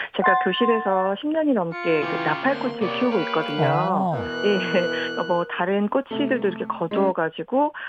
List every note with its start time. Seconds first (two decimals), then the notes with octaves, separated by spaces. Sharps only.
0.22 F#5 C6 A6
1.73 F4 C#7
2.02 C#3 E3 G4
2.44 D2 A#3 C4 C6
2.82 C3 B3 G4 C#5 D5
3.13 B4 F5
4.13 B2 E3 A#4 F#6
6.11 C3 A3
6.91 G#3 C#4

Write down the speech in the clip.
제가 교실에서 10년이 넘게 그 나팔꽃을 키우고 있거든요. 아. 예. 그러니까 뭐 다른 꽃씨들도 이렇게 거두어가지고